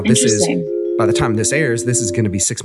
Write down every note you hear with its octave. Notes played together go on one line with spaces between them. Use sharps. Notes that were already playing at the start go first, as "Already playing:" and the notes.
Already playing: G#4
C5
C5
G#4
F4
F4
D5
D5
C4
F4
C4
D5
G#3